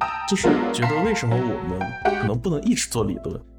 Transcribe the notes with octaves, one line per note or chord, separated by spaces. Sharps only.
G5 A5 A#5 D#6 E6
F#3 G#3 B3 D4 F4 A#4
F5 A5 A#5 C6 B6 C7
F#3
G5
G#3 F#4 G4 F#5 G5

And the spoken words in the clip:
就是觉得为什么我们可能不能一直做理论？